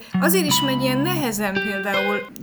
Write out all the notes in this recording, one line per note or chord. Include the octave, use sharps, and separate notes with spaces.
F#3
C#2 B5
G4
B4 C5